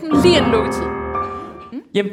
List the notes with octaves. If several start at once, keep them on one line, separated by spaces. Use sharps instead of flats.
E1 C3 F#3 A#3 D6
D#1 D2 C4 G#4 C5
D6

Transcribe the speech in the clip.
dem lige en lukketid. Jamen,